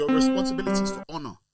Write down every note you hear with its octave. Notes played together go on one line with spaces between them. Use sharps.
C4
G3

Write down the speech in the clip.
Your responsibility is to honor.